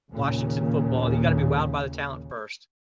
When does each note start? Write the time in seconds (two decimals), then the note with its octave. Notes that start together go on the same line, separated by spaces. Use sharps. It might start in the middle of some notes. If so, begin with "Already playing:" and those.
0.11 D#2 A#2 C#3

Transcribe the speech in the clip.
Washington football. You got to be wowed by the talent first,